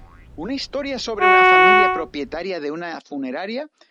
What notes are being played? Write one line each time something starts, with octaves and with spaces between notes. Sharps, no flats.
F#4